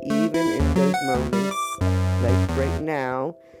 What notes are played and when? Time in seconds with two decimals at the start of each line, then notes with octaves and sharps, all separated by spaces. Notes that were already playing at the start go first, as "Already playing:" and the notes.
0.10 A3
0.34 E4
0.60 D#2
0.76 F#3
0.94 F#5
1.15 D2
1.33 G3
1.51 D6
1.81 F#2
2.28 F#2
2.49 E2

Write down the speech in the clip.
even in those moments, like right now,